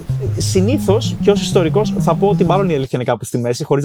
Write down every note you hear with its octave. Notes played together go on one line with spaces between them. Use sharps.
C3
G#2
G#2
G#2
G#3
A2
F3
F#3
F#3
C#3
C#3
G3
D#3
G3
E3
D3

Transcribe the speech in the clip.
Συνήθως, και ως ιστορικός, θα πω ότι μάλλον η αλήθεια είναι κάπου στη μέση, χωρίς